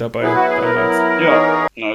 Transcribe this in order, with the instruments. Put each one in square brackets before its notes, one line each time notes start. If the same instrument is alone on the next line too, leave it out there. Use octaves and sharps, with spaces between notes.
[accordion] F#3 B3 E4 B4 [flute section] G#4
[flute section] F#4
G#4
A#4
[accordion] F#3 B3 E4
E3 B3 D#4 G#4 C#5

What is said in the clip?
dabei, damals. Ja, na,